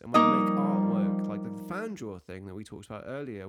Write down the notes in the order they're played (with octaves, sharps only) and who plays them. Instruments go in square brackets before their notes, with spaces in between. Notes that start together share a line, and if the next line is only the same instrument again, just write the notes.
[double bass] F3 G3 [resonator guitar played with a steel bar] A#3 D#4 D#5